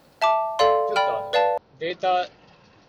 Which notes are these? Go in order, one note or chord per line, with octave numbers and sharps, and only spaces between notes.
E5 A5 D6
A4 D5 F5 C6
D5 G5 B5 F6
B4 D5 F5 A5